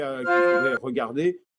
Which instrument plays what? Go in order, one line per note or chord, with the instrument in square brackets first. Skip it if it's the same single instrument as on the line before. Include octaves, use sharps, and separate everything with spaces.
[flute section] F4 C5 F6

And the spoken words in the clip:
euh, qu'il faudrait regarder